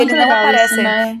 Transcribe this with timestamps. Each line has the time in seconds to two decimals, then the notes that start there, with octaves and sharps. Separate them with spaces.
0.08 B6
0.15 F#7
0.23 A#6
0.30 F#6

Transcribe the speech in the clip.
Muito ele não aparece. isso, né?